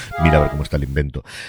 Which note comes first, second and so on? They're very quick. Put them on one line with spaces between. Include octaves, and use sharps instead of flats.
F5 G#4 G4 E4 D#5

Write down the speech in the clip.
mira a ver cómo está el invento.